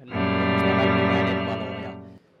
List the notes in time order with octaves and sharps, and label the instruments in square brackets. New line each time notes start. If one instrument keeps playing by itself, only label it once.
[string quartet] F#2 A#2 G3 A3 F6